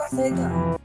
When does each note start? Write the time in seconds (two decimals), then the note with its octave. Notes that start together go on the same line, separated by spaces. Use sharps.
0.12 C3
0.31 F2
0.51 E3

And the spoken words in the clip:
aceita